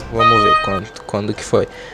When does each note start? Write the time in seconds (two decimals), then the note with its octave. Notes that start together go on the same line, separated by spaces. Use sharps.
0.18 D#5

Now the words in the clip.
Vamos ver quando, quando que foi.